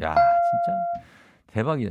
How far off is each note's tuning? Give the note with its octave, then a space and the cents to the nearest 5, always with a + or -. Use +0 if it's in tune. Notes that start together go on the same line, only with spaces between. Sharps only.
F5 -20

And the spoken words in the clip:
야, 진짜 대박이다.